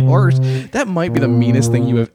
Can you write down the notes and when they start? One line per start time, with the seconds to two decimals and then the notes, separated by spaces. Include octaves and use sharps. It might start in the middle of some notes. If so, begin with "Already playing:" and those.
Already playing: C3
1.08 A#2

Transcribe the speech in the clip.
so harsh. That might be the meanest thing you have